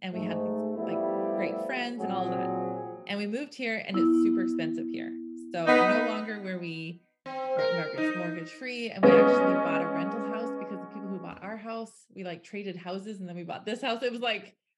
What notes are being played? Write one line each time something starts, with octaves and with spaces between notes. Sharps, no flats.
G#2 A3
F3 G3 A3 B3 E4
A#2 F3 F#3 C4 G#4
B3 E4
B3 D#4
C4
A#4
D#4
G#3 B3 C#4 D#5